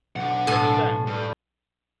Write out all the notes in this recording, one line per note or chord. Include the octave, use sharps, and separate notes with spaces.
B1 D4 F#5
A2 A4 G#5
G2